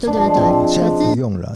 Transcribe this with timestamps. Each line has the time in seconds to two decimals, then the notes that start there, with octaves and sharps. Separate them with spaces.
0.07 D4
0.17 F3
0.26 G#3
0.35 C4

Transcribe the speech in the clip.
对对对，现在不用了。